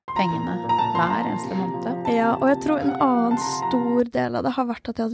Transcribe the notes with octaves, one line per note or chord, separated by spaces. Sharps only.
C6
F3 A#5
A#2
F3
A#2
A#5
A#2 A5
A#2 C6
C6
F3 A#5
A#2
C3
C3
F3
F3
C3 A5
C3
C3
C3
C3 F5
F5
C3
F#5
C3 F5
F3 F#5
C3 A5
C6
A#5
C3
C6
F3 A#5
C3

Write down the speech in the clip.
pengene hver eneste måned? Ja, og jeg tror en annen stor del av det har vært at jeg har